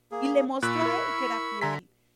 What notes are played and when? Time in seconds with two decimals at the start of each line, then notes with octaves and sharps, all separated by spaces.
0.11 A#3 G#4
0.63 A#2 B5 C#6 E6 F#6
0.82 E4 A#4
1.61 D3 E5 G#5 A#5 C6 B6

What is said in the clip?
y le mostró a él que era fiel.